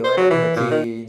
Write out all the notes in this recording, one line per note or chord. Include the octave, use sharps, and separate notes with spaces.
C5
F#3
E3
A#2
D#3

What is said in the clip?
אוהב, כי